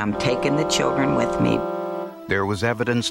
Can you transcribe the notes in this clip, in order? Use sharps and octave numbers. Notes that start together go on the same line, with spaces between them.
F3 G3